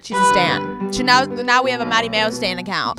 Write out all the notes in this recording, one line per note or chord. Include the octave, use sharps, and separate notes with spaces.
G3 B4
D3
G2
B3
G3
D3
G2
B3
B3
B2
B1
B1
B3
B2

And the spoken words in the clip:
she's a stan. She now now we have a Maddie Mayo stan account.